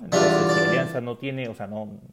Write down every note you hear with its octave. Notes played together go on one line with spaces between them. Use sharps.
E2 D3 G3 D4 F4 E5
D5